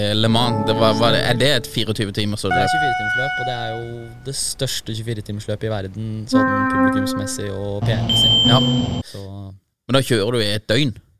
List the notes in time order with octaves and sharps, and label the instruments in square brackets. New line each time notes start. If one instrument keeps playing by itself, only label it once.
[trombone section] F2 C#3 A3 C#4 A4
[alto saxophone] F#5
[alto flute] C4
[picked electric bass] A1 A#2
[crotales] G7
[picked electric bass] C3 B3
A1 F2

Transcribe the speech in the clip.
Le Mans. Det var, var det, er det et 24 timers Det er løp? 24-timersløp, og det er jo det største 24-timersløpet i verden sånn publikumsmessig og PR-messig. Ja. Så Men da kjører du i et døgn?